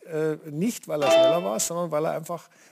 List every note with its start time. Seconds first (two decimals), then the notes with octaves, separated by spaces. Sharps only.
1.02 G4
1.06 E4
1.11 A4